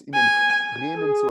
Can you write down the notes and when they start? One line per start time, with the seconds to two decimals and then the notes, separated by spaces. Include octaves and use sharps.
0.14 G#5
0.97 G#4